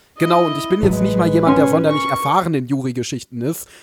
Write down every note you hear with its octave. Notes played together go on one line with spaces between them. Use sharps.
E4 D#5
A1 F#3 G#3 B4
C#4 C#5 G#5 C6
A#4 C#6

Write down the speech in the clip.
Genau, und ich bin jetzt nicht mal jemand, der sonderlich erfahren in Juri-Geschichten ist.